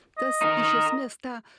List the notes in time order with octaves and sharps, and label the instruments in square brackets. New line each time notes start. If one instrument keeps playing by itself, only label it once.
[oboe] D#5
[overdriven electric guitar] D#4 A#4